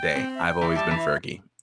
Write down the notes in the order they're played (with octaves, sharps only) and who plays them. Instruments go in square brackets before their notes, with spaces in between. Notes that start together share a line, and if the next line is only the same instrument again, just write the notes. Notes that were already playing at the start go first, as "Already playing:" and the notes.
Already playing: [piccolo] G5
[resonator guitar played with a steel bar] C4
[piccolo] E5
G5
[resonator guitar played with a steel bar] E3
[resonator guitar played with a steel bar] G3 [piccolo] A5
[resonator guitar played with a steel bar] E3